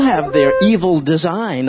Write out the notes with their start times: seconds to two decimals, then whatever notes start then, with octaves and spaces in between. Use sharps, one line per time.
0.11 F#5
0.16 A4
0.21 F5
0.26 G4
0.31 C5